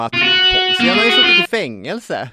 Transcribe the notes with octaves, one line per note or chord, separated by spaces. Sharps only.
F4
F#4
A#3
G#4
F#4
F4